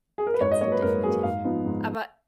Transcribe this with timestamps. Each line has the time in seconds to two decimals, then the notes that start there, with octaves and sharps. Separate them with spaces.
0.18 G#4
0.27 A#4
0.34 B4
0.41 G#2 C#5
0.51 D#5
0.61 F#3 A#3 C#5
0.72 B4
0.82 G#2 A#4
1.03 F#3 A#3 G#4
1.23 G#2 F5
1.44 F3 B3 D#4
1.66 G#2